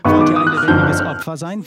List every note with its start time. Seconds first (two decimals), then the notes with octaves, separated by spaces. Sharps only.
0.05 G#2 D#3 G#3 B3 C#6
0.21 D6
0.36 D#6
0.47 F#6
0.57 F6
0.68 G1 F2 D3 G6
0.83 F#6
1.00 F6